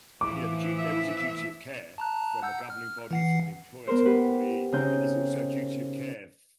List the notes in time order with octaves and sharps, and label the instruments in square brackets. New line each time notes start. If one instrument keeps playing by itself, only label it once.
[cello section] A2 E3 F3 [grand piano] D6
[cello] E5
[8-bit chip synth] A5 A#5 F#6
F#5 E6 G6
F6
E3 F#5 C7
[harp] B3 A#4 C5
G4 B4 F#5
C#3 C4 D#4 A#5 G6